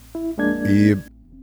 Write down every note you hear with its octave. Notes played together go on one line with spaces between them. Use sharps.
E4
F2 G#3 A#3 D4 G#6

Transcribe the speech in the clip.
И